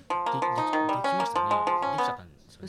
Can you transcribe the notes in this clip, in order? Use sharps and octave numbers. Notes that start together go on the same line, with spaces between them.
F3
A#3
F3
D#4
D#3
G3
C#4
A#3
F3
G#3
F3
C#4
B3